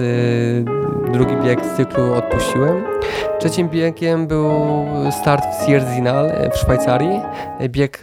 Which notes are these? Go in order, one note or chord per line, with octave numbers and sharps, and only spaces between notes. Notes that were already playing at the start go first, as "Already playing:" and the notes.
Already playing: C5
C#3 E3 G#3
G#4
G#4
F#4
C#3 F#3 C#4 E4
E4
E4
C#5
E5
E3 A3 C4 C5
C5
A4
G#4
A4
D#5
A2 E3 A3
D#5
E3 G#3 C4 E5
F#5
F#5
G#5
F#5
G#5
F#5
E5
E3 A3 C4 D#5
F#5
D#5
D#5
C#5
D#3 A3 C#4 D#5
G#5
F#5
F#5
G#5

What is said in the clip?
e, drugi bieg z cyklu odpuściłem. Trzecim biegiem był start w Sierzinal e, w Szwajcarii. Bieg